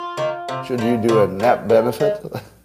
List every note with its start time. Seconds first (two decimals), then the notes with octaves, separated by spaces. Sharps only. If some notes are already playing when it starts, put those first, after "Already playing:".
Already playing: F4
0.17 D#3 A#3
0.49 C3
0.78 G3 A#3
1.09 C3
1.40 F3
1.43 G#3
1.70 D3
2.00 G#3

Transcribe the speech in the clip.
Should you do a net benefit?